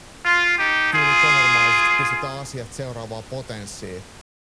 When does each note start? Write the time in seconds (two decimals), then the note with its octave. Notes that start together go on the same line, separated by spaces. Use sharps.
0.25 F4
0.58 D#4 G4
0.92 F4 G#4